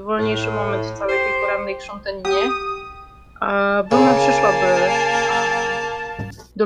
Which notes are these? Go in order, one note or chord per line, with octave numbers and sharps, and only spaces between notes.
A2
G4 C5
G4 D#6
C#3 A#3 G#5 A5